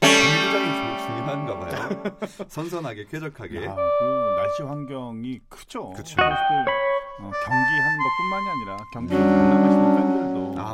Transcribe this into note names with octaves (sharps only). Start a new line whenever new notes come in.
G3 A3 C#4
D5
F#4 D#5
G5
C#5 B5
D5
A5
C6
F#3 G3 C#4 D4